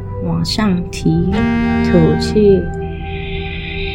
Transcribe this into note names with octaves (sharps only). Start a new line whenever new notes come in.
A#3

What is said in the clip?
往上提，吐气，